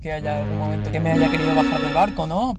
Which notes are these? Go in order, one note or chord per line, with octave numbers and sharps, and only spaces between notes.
G#2
B3 C#4 A#4 E6 A6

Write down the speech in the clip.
que haya algún momento que me haya querido bajar del barco, ¿no?